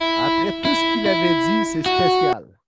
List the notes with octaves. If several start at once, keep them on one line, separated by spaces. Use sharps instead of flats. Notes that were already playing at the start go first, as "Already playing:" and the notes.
Already playing: E4
E4
E4
F#4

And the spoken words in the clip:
Après tout ce qu'il avait dit, c'est spécial.